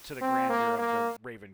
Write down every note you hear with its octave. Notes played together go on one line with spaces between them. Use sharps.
C4
A#3
A#3